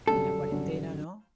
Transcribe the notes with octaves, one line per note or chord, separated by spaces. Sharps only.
F#2 D3 G3 C#4 A4
F#2 D3 G3 C#4